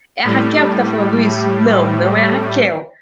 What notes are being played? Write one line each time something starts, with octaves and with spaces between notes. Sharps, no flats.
A2 G3